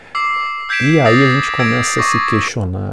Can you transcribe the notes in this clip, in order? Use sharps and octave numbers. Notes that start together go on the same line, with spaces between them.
D6 E6 C7
E6 G6 G#6 B6 D7 E7
D#6 E6 A6 A#6 C7
E6 G#6 A#6 D7
C#6 D6 A#6